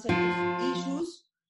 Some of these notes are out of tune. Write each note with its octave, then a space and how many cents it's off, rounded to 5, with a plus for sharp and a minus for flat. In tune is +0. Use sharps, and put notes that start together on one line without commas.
F3 +25 F4 +0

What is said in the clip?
ser tus issues